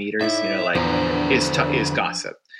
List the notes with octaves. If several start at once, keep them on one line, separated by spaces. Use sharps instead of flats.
A2 D#4 E4 D5 E5 D6
E2 D3 F3 D4 B4 C5 A#5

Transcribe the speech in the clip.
eaters, you know, like is t- is gossip.